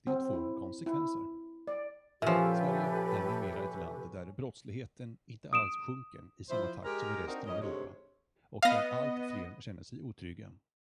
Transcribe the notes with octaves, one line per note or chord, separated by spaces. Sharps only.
C4
E4
E4
D5
A#2 F3 C#4 G4 A4 B4 E5 G#5
D#6 D7 E7
F3 E4 C5
G#3 G4 A#4
C4 D4 D#4 F#4 A#4
F2 C#4 D#5
D2 G#2 C3 C#5
B3 D#5 F5 A#6